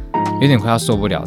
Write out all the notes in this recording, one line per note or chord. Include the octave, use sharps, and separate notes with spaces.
G#2 F3 G#3 A#5